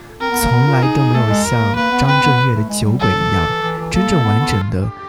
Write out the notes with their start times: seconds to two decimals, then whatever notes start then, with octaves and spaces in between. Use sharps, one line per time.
0.21 C4 A#4
0.31 B3
0.41 A#3
0.52 B3
0.67 F4
0.83 D#4 G#4
0.98 D#4
1.14 A3 A4
1.29 G#3
1.45 A#4
1.60 A#3
1.75 A#3 B4
1.91 B3
2.07 C4 B4
2.23 B3
2.53 A3
2.69 G#3
2.84 G3
3.00 F#3 A4
3.16 F3
3.31 E3
3.46 E3
3.62 E3
3.77 E3
3.93 A#3 A4
4.24 B3
4.39 B3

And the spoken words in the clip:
从来都没有像张震岳的《酒鬼》一样，真正完整的。